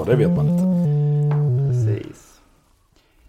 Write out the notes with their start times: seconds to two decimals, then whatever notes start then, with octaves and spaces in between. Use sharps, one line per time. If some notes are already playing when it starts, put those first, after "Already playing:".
0.12 D3
0.24 F3
0.37 D3
0.49 F3
0.61 F#3
0.73 F3
0.85 D3
1.48 B2
1.58 C#3
1.69 B2
1.82 A2